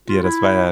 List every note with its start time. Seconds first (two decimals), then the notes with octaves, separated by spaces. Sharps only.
0.09 F4
0.23 E4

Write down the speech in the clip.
Bier. Das war ja